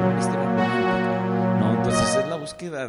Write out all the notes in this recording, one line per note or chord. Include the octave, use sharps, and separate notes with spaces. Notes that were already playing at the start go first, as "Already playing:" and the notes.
Already playing: A#2 F#3
F#4
D#5